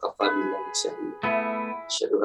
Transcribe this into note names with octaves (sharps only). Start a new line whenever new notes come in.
G#4 B4
A3 B3 E4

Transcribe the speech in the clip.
kafa billahi syahida. Asyhadu